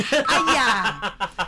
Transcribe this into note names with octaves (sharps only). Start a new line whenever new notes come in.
E6
C#6
C#6
G6